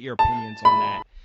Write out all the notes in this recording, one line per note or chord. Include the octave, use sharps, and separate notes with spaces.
A5
B5